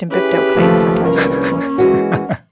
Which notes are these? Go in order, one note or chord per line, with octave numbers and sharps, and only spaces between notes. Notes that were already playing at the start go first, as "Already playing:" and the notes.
C#4 E4 G4 G#4 B4
D#2 C#3 F3 A3
C2 D3 A#3 C#4 A#4 B4
E3 G#3 F#4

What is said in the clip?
dem BIP der Ukraine vergleichen. Ganz gut.